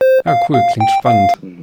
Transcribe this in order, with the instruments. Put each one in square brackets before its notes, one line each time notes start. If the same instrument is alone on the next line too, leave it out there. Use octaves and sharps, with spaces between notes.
[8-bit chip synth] C5
F5
F5
G5
F5